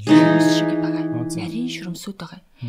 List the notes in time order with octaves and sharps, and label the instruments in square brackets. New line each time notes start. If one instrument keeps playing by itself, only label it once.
[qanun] E3 D#4 G#4